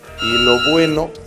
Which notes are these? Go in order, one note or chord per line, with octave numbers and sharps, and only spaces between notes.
E6 F6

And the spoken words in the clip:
y lo bueno